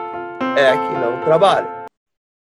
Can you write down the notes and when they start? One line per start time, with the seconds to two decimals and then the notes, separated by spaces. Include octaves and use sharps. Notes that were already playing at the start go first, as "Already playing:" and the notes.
Already playing: F4 A4
0.13 F4
0.41 C4
0.68 A4
0.95 F4
1.22 A4
1.49 A4